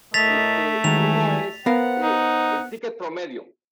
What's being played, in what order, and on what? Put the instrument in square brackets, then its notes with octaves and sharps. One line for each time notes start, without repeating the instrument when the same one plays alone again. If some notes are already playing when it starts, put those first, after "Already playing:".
[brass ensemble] A2 A#4 D#5 [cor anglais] A3 [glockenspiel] A6 B6 F7
[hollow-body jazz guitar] D#3 G#3 [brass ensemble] E3 F#3 G#5 [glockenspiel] F7
[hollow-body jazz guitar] B3 A#4 F5 [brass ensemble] C5 F#5
[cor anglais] D#4